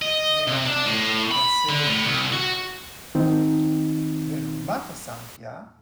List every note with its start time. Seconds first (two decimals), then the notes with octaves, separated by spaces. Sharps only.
0.02 D#5
0.48 C3
0.66 D4
0.87 A2
1.31 B5
1.69 D3
1.87 A2
2.05 C2
2.32 F#4
3.15 D#3 C4 D#4